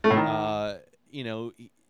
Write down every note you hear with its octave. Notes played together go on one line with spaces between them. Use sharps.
A3
A2
D#3